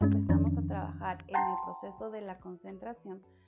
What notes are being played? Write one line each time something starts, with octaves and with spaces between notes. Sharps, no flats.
G2 G#3 C#4
F2 D#3 F3 C#4 D4
F#5 G5 A5 A#5 C6